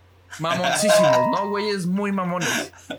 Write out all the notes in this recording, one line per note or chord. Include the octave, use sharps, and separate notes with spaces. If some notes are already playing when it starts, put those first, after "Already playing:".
D#5
C6
B5
A#5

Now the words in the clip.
mamoncísimos, ¿no? Güeyes muy mamones.